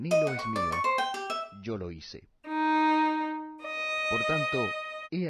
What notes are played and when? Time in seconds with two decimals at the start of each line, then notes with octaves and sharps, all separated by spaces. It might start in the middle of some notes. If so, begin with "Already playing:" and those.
0.11 D#5
0.27 F#5
0.39 C#6
0.56 D5
0.72 C#6
0.84 C5
0.98 G5
1.14 G4
1.30 E5
2.48 D#4
3.64 D#5